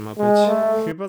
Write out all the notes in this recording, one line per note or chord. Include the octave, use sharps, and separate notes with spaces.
G#3
A3